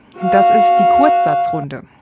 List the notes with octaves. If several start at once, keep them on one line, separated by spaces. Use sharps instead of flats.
F#4 F5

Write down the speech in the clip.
Das ist die Kurzsatzrunde.